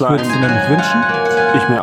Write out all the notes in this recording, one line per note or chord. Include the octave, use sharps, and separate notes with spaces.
D#4 C6
G#5 A#5
F#5
F#3 G#5
G#5
F4 F#5
G#5
F#5
A#3 G#5
F#5
F4 G#5
F#5
G#5